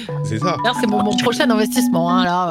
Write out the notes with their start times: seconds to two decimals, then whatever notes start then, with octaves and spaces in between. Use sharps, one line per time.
0.09 D3
0.42 D4 D6
0.59 B5
0.75 B3 A5
0.92 F#5
1.09 B3
1.42 B3
1.76 B3
2.09 B3